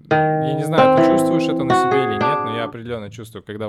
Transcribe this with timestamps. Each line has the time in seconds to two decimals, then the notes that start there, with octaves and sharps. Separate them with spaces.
0.11 D#3
0.78 C4
0.97 E3
1.70 F#4
1.91 G#4
2.21 D4